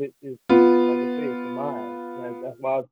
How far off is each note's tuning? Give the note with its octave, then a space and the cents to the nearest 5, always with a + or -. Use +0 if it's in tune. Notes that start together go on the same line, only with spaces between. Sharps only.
B3 +0 F4 +0